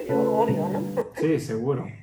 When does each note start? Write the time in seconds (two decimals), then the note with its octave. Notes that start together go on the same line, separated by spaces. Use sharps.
0.09 C#3 F3 A3 A4 B4
0.48 D3 G3 A#3